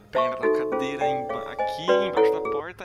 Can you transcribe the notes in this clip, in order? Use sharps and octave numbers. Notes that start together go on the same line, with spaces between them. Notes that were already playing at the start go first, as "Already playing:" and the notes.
C5 E5 A5 C#6
D#4 F#4 A4
C#4 F4 G#4 C5
A4 D5 G5
G#4 C#5 F5
C5 D#5 G#5
C#4 F#4 B4 D5
E4 A4 C#5 F#5
G#4